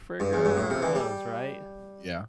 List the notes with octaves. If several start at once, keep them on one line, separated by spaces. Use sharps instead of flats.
G2
E2
G2
A2
C3
E3
G3